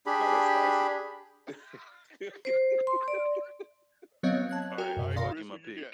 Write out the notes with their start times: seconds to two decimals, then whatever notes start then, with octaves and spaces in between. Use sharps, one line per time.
0.06 D4 G4 G#4 B5
2.45 C5
2.87 C6
3.08 D5
4.23 F#3 B3 C4 C#5 D#5 F5
4.49 A5 F#6 G#6
4.62 F#6
4.78 F#4 A#4 G5 G#5
4.97 F#2 B2
5.16 G#1 C#3 D5 F5 C6 A#6